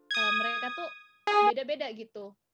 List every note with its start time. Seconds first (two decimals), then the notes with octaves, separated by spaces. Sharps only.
0.11 D#6 G#6
1.27 G#4